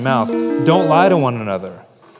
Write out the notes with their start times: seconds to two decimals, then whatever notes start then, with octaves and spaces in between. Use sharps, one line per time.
0.08 A#3
0.29 E4 A#4
0.50 D4
0.71 A#4 C#5 E5
0.92 C#4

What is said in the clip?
mouth. Don't lie to one another.